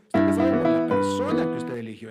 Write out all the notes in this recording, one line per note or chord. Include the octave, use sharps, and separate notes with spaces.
G2 E4
E4
E3 B3
E4
G2 B4
E3 B3